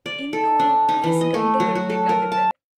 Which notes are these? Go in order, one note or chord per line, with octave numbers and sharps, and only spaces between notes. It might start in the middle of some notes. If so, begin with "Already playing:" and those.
D5
A4
D4
D#4
E3
D#5
A3
F#3
F#4
A4
A#4
A5